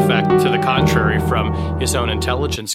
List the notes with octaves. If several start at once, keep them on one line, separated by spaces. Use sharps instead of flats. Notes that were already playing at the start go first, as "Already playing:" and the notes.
Already playing: G2 D#3 F#3 G4
F#4
E1 E2 D#3 G3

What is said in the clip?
fact, to the contrary, from his own intelligence